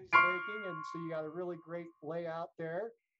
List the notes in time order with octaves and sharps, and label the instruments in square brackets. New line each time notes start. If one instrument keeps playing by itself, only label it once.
[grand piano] C6 C#6 F6 C7 D7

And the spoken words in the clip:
he's taking. And so you got a really great layout there.